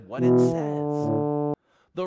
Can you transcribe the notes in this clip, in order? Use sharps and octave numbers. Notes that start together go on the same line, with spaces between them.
B2 E3
D3
A2